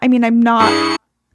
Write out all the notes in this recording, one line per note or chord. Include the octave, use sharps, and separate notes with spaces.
G2 E4 G#4 C#7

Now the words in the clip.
I mean, I'm not